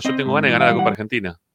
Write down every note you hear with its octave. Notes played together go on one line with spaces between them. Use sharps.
C4 D#5
G#2
E3
F5
G3
F#5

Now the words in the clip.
yo tengo ganas de ganar la Copa Argentina.